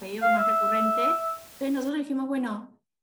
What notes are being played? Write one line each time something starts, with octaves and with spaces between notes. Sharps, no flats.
F5
E5